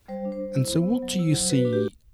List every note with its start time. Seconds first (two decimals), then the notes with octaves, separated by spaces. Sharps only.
0.08 G3 C5
0.25 D4
0.32 C5
0.40 G3
0.56 E4
0.72 B3
0.88 B3
1.02 F#3
1.19 E4
1.34 F#3
1.50 F#4 B4
1.65 D4
1.73 G4